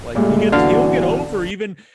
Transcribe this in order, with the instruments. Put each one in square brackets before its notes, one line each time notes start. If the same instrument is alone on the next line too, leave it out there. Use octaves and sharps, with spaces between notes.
[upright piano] G2 A#2 [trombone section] G#3 A3
[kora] D3 F5 [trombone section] E3 B3 F#4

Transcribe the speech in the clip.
Like he gets, he'll get over even